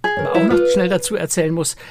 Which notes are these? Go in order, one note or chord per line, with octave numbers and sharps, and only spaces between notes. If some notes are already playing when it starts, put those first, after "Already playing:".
G#4
A#4 B4 C#5
E4
F4 B4